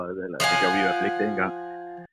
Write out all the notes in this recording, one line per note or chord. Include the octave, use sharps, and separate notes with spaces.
F3 F5 F#5 G#5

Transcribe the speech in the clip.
eller det gør vi i hvert fald ikke dengang.